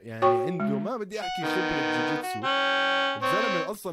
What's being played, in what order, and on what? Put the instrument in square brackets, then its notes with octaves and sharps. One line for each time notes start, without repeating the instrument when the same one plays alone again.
[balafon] F#4 C#5 G5 C#6
G#3
[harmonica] F#5
D#3 B3
F#4
C#4 G5
C4 C#5